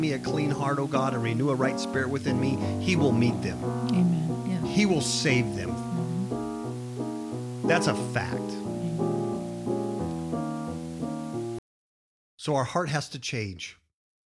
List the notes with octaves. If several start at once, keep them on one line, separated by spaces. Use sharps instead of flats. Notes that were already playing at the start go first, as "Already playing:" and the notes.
Already playing: B1
B2 G#3 C#4 G4
D#3
G3 A#3 C#4
D#3
G3 A#3 C#4
G1
G2 E3 G#3 B3
G1
G2 E3 G#3 B3
B1
B2 A#3
B1
B2 A#3
C#2
B2 A#3
C#2
B2 A#3
B2
A#3 D#4 G#4
B2
A#3 D#4 G#4
B2
G#3 D#4 G4 B4
B2
G#3 D#4 G4 B4
A#1
A#2 G#3 C#4 G4
A#1
A#2 G#3 C#4 G4
E2
D#3 A#3 C#4
E2
D#3 A#3 C#4
A#2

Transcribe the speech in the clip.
me a clean heart, O God, and renew a right spirit within me, He will meet them. Amen. Yes. He will save them. hmm That's a fact. Amen. So our heart has to change.